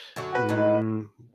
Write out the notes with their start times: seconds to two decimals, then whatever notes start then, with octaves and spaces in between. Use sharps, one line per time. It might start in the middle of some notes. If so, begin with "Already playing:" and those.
0.16 F#2 D3 F#3
0.33 F#4 B4
0.49 A2 G#3 D#4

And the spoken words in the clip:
Mm,